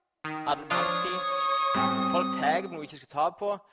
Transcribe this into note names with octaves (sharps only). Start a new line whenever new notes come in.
D#3
F3 D4 F4 C#5 C#6 D#6
A2 G3 C4 G#5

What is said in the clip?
alle på hans tid. Folk tar på noe de ikke skal ta på.